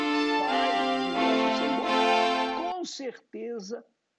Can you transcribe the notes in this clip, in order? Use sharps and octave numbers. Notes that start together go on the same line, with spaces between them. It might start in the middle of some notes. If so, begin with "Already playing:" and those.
Already playing: D4 F4 A4
A5
C4 G4 F5
A3 C4 F4 A4
F5
A3 C4 F4 A4 G5